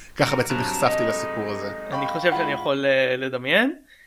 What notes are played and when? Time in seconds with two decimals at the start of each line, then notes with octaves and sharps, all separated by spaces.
0.21 G3 F#4 A#4
0.50 G2 C3 F#3 A5 A#5 F#6
0.86 G#3 D#4 A4 D#5
1.92 F5 G5 B5 C#6
2.32 G#3 E4 F4 F#5 B5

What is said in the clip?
ככה בעצם נחשפתי לסיפור הזה. אני חושב שאני יכול אה, לדמיין.